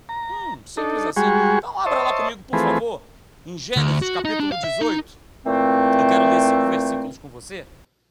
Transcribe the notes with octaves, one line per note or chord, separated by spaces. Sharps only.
A#5
D4 D#4 A4
G3 G#3 F#4 G#4 C#6
C5 C#5 D#5 E5 A5
E3 F3 A3 C4 G#4 B4
D2
F#4
D#4
D4
F5
E5
D#4
A#2 E3 A3 C4